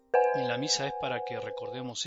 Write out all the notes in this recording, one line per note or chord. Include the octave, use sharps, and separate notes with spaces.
B4 C5 F#5 G#5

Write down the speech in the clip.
en la misa es para que recordemos